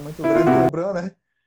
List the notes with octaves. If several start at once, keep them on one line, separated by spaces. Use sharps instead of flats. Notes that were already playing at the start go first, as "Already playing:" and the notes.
E4
F4
C3 E4 F#4